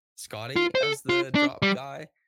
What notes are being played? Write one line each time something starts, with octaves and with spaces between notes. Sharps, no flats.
F4
C5
A4
F4
D4
G3